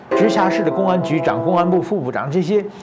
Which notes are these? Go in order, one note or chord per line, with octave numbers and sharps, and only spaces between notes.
C#3 E4 G4 C5
E3
C3
E3
F3
E3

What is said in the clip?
直辖市的公安局长、公安部副部长，这些